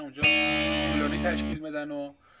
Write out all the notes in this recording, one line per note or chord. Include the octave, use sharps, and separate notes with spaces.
D2 D#4 D5 F#5 D#7 F7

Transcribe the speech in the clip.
اونجا کلونی تشکیل بدن و